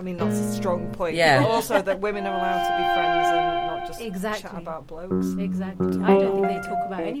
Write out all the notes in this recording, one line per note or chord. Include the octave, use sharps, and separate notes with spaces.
A#2 G#3
F4 G5
F#2
F#2
G3
F5
E3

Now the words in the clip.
mean, that's a strong point. Yeah. But also that women are allowed to be friends and not just Exactly. chat about blokes. Exactly. Oh, talking I don't think they again. talk about any